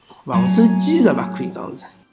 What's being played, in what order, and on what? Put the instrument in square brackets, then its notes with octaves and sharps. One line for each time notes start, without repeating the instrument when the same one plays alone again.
[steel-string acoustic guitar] A2 F#3 C#5 G#5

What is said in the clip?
防守基石吧，可以讲是。